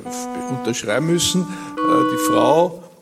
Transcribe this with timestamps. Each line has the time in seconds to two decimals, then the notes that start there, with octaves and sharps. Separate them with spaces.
0.06 B3
0.89 D4
1.77 D#4 B4 C#6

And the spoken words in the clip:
unterschreiben müssen, äh, die Frau